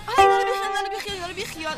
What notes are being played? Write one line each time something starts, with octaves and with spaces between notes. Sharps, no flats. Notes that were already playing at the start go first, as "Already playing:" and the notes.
G4